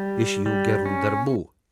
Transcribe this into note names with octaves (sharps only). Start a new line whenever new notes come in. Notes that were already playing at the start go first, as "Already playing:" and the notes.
Already playing: G3
G3
C#4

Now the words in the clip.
iš jų gerų darbų.